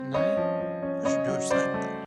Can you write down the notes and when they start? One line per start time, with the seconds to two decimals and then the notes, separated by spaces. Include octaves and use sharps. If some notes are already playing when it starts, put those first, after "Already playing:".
Already playing: C4
0.14 C#4 C#5 D#5
0.37 F3
0.60 F3
0.83 C#4
1.05 C#3 C#5 D#5
1.28 F#3
1.50 C#3 C5 D5
1.74 A3